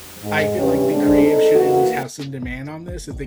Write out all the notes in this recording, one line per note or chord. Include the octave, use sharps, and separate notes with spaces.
G#2
G2 C3 E3 C#4 G4
D3 G#3 C4 D4
D#4 A4
E3 A#3 F#4